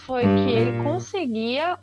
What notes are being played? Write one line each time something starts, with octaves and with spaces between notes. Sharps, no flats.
G2
A#2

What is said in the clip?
foi que ele conseguia